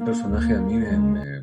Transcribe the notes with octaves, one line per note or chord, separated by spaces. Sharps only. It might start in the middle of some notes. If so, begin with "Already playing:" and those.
Already playing: A#3
D2 A#3
D2 G#3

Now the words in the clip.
personaje a mí me, me,